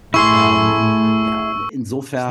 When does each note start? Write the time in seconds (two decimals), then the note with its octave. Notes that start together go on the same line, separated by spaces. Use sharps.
0.14 A2 A3 E4 G#4 C6 C#6 E6